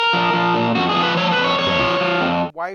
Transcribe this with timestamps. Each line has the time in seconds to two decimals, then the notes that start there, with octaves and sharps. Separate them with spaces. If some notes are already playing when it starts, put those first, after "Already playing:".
Already playing: A#4
0.13 F3
0.33 F3
0.54 A#2
0.75 F2 F#4
0.89 G#4
0.96 F3
1.03 B4
1.17 F3 C#5
1.31 B4
1.37 F2
1.44 C#5
1.59 F2 C#5
1.80 F3
2.00 F3
2.21 F2